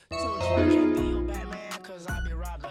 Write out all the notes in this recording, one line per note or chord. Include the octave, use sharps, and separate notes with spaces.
E2 E5 C#6
F2 C5 D#5 E5 A#5
B3 D#4 F4 G#4
F#3
F#6